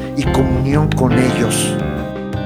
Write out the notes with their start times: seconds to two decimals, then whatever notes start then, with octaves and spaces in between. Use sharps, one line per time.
0.24 F1 C#2 F3
0.72 G#1
1.10 A2 D3 E3 F3
1.80 D2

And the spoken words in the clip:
y comunión con ellos.